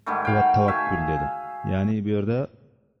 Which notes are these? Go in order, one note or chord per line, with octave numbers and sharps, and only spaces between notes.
G#2 D#3 G3 A3
F#4 F5 G5
A3 E5 F5 G#5
G#4